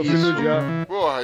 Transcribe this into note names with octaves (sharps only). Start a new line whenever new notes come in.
E3
F4
A#3
C#3
E3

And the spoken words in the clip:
o filho Isso. do diabo. Porra,